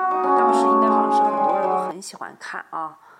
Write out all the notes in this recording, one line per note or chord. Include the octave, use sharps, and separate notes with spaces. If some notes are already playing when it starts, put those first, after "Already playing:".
Already playing: F#4
D#4
C#4
A#3
A3
G#3
G#3
G3
G#3
F#3